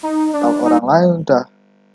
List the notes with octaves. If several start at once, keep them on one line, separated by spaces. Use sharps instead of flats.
D#4
D4
D#4